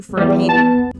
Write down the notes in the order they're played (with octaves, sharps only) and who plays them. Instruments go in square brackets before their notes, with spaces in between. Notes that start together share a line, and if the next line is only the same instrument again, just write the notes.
[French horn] E2 [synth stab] G3
[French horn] B3 [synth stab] A5